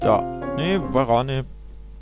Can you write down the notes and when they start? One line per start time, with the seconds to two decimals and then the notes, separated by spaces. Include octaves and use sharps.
0.01 C3 F4 F5
0.41 E2 C#4 C#5
0.82 C#3 C4 C5